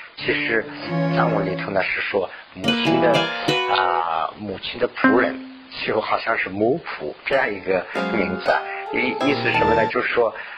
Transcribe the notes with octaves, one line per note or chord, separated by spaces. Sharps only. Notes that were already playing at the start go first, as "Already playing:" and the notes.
D3
E3 C#4 F4 C#5
A#3 B4
E3 G3
C5 D5 F5 G#5
F#4 B4
C4
A4
F#3 G#3 B3 C#4 C5 F5
G4 D#5 F#5
G#4 A4
A#2 C4 E4 G4 G#4 A#4 A6
D#2 D#4 A5